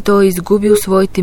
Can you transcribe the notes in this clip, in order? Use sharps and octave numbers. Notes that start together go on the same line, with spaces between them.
G#4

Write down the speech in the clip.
той е изгубил своите